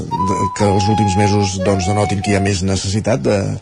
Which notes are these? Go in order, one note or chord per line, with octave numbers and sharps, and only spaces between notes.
A#5
B5
A#5
G#5
C#5
D#5
F5
F#5
F#5
F5